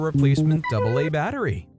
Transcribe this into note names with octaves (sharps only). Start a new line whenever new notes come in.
C#3
D#3
B5
B4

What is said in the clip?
replacement AA battery.